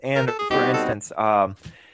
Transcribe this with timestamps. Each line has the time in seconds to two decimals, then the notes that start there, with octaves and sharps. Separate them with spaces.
0.16 A#4
0.27 A4
0.39 G#4
0.50 B2 G3 C4 D#4 F#4 G4
0.74 A4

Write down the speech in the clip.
And for instance, um,